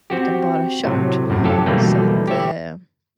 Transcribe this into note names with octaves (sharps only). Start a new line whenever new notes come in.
C4 F#4 G4
A2 C3 F#3
F#2 A2 C3
F#3 G4 A4 F5
B2 D3 E3 G3 A3 A#3
G4 C#5 E5